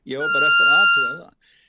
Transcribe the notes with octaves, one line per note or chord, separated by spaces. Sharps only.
F6